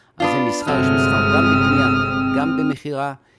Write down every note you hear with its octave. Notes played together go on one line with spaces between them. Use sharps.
B3 D4 F4
G1 C3 F#3 G#3 A3 C4 D#6 F6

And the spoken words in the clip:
אז זה מסחר, יש מסחר גם בקנייה, גם במכירה.